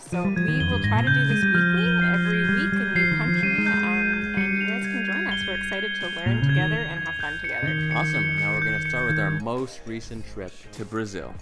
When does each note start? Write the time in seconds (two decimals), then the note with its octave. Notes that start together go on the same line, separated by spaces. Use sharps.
0.12 F3 D#7
0.25 G3
0.36 F3 G#6
0.48 D#3
0.60 F2 G7
0.71 G2
0.84 G#2 A#6
0.95 A#2
1.07 C#3 G6
1.30 G#3 D#7
1.43 G3
1.55 F3 F6
1.78 G7
2.01 C7
2.25 G#6
2.48 G3 G#6
2.72 G3 G#6
2.95 F3 C7
3.11 D#3
3.19 G#6
3.28 F3
3.43 G3 D#7
3.58 G#3
3.66 G6
3.74 G#3
3.91 C7
4.14 G6
4.37 G3 C#7
4.61 F7
4.84 G#6
5.08 G#6
5.32 G7
5.55 G#6
5.79 G#6
6.02 G7
6.26 A#2 F7
6.42 C#3
6.49 G#6
6.57 D#3
6.73 F7
6.97 G#6
7.20 G6
7.44 C#7
7.63 C#3
7.67 D#3 G7
7.91 C#7
8.15 C#7
8.38 C#7
8.62 G6
8.85 C#7
9.08 D#3 G#6